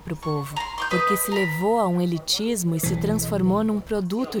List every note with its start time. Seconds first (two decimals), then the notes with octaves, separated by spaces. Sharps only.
0.23 C#6
0.56 A#5 C6
0.78 C6 D6 G6
0.91 B4 D#5
1.32 A#5 B5
2.83 B1 E3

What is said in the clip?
para o povo, porque se levou a um elitismo e se transformou num produto